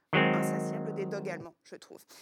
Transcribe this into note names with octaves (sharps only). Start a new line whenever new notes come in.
D#3 F#3 G#3 C4